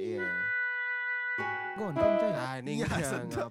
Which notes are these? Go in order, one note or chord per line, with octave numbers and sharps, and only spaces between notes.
B4
F#4 G4 G#5
D4 E4 D#5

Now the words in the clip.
iya Gondrong coy. Nah ini nggak sedap.